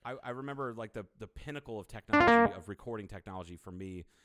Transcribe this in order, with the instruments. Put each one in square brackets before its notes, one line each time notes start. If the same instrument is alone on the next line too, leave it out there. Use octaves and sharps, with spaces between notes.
[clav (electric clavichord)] D4
F4
A#3